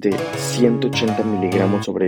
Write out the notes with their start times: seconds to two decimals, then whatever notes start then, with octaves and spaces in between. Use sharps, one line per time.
0.12 D3
0.18 E3
0.33 C#3
0.93 G#2
1.08 G#2
1.52 A2